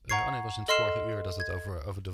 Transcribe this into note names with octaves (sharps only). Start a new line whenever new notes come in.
F#5 A#5 C#6 G#6 C7
A4 D#5 C6 F6 C7 E7
G#6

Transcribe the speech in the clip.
Uh, oh nee, het was in het vorige uur dat we het over, over de